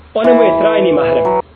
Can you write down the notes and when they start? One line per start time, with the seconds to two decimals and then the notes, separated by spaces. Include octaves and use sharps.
0.24 E3
1.25 F#3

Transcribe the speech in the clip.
Ona mu je trajni mahrem.